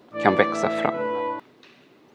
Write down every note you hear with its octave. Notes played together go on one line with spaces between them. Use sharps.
A2 E3 D4 D5
E5
A2 A3 D4 B4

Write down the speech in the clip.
kan växa fram.